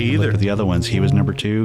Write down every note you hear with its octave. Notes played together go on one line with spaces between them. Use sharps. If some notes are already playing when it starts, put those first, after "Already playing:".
Already playing: G#2
A#2
C#3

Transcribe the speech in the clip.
Me and either. looked at the other ones. He was number two.